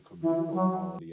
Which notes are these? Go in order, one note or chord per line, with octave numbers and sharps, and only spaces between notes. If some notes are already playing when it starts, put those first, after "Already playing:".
E3
F#3